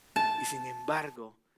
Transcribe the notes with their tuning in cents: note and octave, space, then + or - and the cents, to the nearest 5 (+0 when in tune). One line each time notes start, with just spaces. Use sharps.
A5 -10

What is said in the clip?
Y sin embargo,